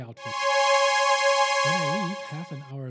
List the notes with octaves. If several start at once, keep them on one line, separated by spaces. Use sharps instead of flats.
C#5 G#5 C6